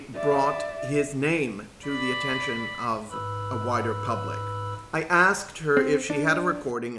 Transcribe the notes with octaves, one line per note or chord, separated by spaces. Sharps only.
D5 E5
D5 B5
G#2 B4 B5 E6
C4
D4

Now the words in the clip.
brought his name to the attention of a wider public. I asked her if she had a recording